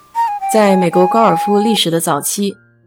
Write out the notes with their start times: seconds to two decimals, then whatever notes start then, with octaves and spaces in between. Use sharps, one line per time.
0.16 A#5
0.28 G#5
0.40 G5
0.67 G#5
0.92 G#5